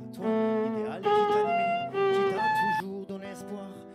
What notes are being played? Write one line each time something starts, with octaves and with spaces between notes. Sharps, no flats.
A3
G#4
F5
G4
A5